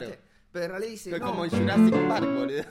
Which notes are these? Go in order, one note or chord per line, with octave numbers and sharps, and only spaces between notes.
G3 G#5
G2 G3 A#3
F3 A3
D3 F#3 D4 F4 A4 C5
C#4 E4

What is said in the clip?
¿Viste? Pero en realidad dicen, Fue no. como en Jurassic Park, boludo.